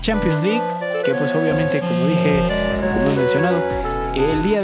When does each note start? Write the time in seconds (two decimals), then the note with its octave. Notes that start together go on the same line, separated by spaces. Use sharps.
0.12 D4 B4
0.45 F3 B4
0.79 F3 D5
0.94 A4
1.03 B4
1.13 B3 C#5
1.47 F3
1.81 F3
2.14 F#2
2.48 G#3 D5
2.81 F#3 C#5
3.16 F#3 B4
3.37 C#5
3.48 C#4 B4
3.82 B2 A4
4.16 D4 G#4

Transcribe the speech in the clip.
Champions League. Que pues obviamente como dije o como he mencionado el día